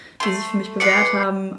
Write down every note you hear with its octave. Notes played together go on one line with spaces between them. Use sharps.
A3 C6
F4 B4 D5 C7 C#7